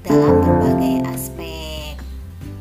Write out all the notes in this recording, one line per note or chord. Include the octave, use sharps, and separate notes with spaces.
D3
F2
F3
C3